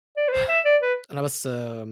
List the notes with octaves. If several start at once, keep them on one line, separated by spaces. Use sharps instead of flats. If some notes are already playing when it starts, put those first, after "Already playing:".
D5
B4
C5
E5
D5
B4